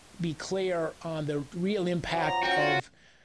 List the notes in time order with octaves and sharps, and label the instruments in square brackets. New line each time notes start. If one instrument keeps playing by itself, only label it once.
[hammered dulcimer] F3 F#3 D5
[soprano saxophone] A#5
[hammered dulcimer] C#4 F4 A#4 [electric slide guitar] F#4 [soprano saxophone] G5
[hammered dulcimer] A#3 C#5 [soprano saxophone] F4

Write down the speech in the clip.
be clear on the real impact of